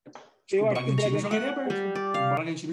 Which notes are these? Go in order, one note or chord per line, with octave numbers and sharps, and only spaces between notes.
C#6
A#5
F#5
G3
D5
F5